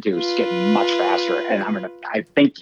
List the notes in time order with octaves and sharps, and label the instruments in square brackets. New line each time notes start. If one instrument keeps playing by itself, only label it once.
[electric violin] F4 B4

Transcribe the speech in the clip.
two is getting much faster. And I'm gonna. I think